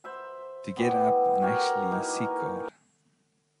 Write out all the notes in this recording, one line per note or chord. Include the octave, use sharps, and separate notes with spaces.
C5 E5 B5
E3 G3 A3 B3
F#4 G4 A#4 C#5
E3 A#3 D#4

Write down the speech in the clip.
To get up and actually seek God.